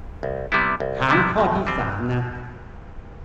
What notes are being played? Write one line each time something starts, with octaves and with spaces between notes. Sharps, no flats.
C2
C3 G3 B3 E4
C2
C3 G3 B3 E4
B2
G3 C4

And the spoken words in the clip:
ถามข้อที่สามนะ